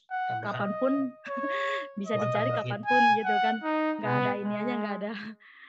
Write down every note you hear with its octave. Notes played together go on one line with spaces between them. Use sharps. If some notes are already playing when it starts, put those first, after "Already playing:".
F#5
D#5
C#5
D#5
G#5
F#5
D#4
B3
G#3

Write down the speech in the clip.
Tambahan. kapan pun bisa dicari tambahin. kapan pun gitu kan nggak ada Amin. iniannya nggak ada